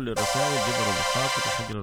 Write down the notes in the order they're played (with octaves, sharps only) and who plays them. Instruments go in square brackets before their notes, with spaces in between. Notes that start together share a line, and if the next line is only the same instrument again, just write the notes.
[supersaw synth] C5 D5 F5 G5 B5 C6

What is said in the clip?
لي الرسائل جبروا بخاطري حقرا